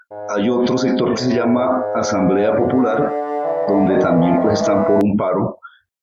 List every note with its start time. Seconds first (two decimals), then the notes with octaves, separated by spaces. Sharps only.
0.11 G#2
1.06 A2
1.30 A2
1.54 G#2
2.49 D3
3.44 E3
3.67 D3
3.91 D#3
4.06 E3
4.23 F3
4.38 D#3
4.62 E3